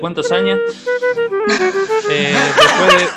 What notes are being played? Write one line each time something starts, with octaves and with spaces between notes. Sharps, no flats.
B4
A#4
B4
B4
A#4
G4
A4
G#4
F#4
G4
A4
G#4